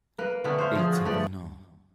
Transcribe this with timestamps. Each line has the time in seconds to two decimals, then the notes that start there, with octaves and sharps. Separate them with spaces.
0.18 A#3 B4
0.44 D3 A3 B3 C#4
0.58 C5 E5 F5
0.75 F3 G#4
0.92 F#4
1.05 F3 A3 B3 D5